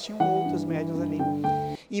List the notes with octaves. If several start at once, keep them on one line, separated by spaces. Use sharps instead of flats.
E3 F#5
G2
E3
G2
D3 G5
D2 G5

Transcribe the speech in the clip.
tinham outros médiums ali. E